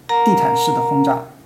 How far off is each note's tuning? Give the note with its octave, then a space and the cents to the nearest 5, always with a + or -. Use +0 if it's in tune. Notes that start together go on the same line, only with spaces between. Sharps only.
A#4 +0 F#5 -40 A#5 +0